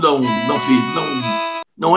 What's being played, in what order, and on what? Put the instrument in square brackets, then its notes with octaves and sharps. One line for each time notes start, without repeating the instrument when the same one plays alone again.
[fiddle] E4 [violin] B5
[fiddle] F#4
[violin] D#6
[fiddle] E4